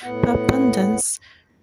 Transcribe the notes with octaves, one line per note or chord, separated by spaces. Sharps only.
A2 B3 F#5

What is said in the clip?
but abundance